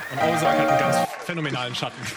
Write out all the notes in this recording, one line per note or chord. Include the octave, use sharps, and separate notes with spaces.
F5
A#2 D#5 G5
C#5 F5
D#4
D#5 G5
F3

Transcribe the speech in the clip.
Und Ozark hat einen ganz phänomenalen Schatten.